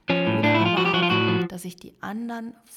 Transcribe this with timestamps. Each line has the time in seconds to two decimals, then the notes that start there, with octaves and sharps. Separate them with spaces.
0.10 F3 C#4
0.27 A2
0.43 A2 D4
0.55 E4
0.60 F3
0.66 F4
0.77 F3 F#4
0.85 G4
0.94 F3 F#4
1.03 F4
1.10 A2 F#4
1.28 F3